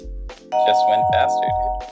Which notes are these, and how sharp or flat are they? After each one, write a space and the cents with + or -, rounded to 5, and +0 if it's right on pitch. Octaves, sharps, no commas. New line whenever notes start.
D#5 +0 F#5 +5 A#5 +0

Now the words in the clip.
Just win faster, dude.